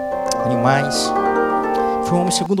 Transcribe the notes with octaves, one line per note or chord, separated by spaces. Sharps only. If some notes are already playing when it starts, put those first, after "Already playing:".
Already playing: C4 D5
F#3 C5
C5
A#2
D5
A#2 D#5
F#5
A#2
D#5
D#3 G4
F#4
G3 G4
A#4
D#3 A#4
G4
D4
A4
A#3 C5
A#3
F#3